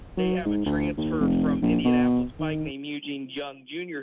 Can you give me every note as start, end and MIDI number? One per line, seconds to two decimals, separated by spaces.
0.17 0.38 54
0.46 0.62 44
0.66 0.89 38
0.97 1.19 39
1.20 1.56 29
1.62 1.79 34
1.84 2.22 47
2.39 2.66 51